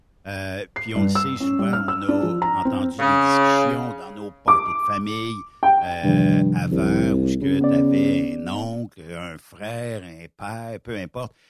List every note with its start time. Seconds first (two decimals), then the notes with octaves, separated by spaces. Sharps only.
0.76 C7
0.96 G2
1.15 E6
1.40 C#4
1.59 G3
1.73 F6
1.88 E6
2.09 D4
2.22 F3
2.42 A#5
2.65 C4
2.99 C#3
4.48 D6
5.63 G5
6.04 G2 C3 D#3 F3
6.72 C2
7.42 C#3
7.61 B3 D5